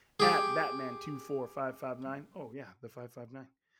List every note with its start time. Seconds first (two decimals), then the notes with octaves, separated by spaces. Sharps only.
0.20 G4 G#4